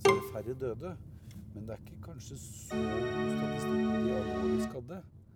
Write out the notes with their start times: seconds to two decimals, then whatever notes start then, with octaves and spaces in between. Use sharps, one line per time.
0.05 G4 C6
2.70 D2 A3 F#4 D#5 A#6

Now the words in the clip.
så er det færre døde. Men det er ikke kanskje så god statistikk på de alvorlig skadde.